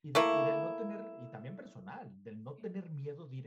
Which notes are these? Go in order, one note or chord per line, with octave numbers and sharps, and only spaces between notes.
A3 A#3 E4